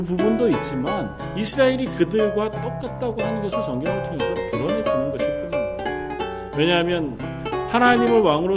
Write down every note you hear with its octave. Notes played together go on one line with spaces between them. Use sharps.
C#2 E4 F#4
C#3 E3 A4 B4
C#2 B4 C#5
C#3 E3
C2
C3 E3
C2 C#5 D#5
C3 E3
C2
C3 E3 C5 D5
C2 C#5 D#5
C3 E3 C5 D5
F#2 A#4 C5
A#4 C5
D3 B4 C#5
C5 D5
F#2 C#5 D#5
D3 C5 D5
F#2 C5 D5
G4
D3 F#4 G#4
G#4
F#2 G4 A4
D3
C2
C3 E3
A4
C2 F#4 G#4
C3 E3 G4
F#4
F4 G4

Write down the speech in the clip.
부분도 있지만 이스라엘이 그들과 똑같다고 하는 것을 성경을 통해서 드러내 주는 것일 뿐입니다. 왜냐하면 하나님을 왕으로